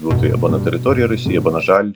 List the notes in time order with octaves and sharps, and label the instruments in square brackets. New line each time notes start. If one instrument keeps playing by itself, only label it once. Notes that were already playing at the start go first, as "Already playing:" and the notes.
[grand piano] G1 [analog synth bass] B2
[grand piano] G2 D3
G1
G2 D3